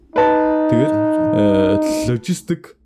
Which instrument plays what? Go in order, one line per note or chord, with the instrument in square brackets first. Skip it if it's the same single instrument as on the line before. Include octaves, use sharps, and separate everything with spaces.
[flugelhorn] D#4 [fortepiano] B4 A5